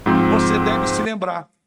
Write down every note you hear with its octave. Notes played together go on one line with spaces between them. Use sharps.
G#2 F3 C4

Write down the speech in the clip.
você deve se lembrar